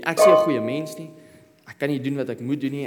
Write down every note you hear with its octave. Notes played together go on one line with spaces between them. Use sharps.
A4 D#5 G5 C6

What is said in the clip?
Ek sê 'n goeie mens nie. Ek kan nie doen wat ek moet doen nie.